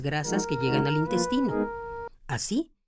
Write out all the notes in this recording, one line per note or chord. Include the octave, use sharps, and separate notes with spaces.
F3 G#3 D#4 F#4 A#4
D#3 G#3 D#4 F#4
F3 A#3 F4 B4
G#3 B3 D#4 G#4 A#4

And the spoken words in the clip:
grasas que llegan al intestino. Así,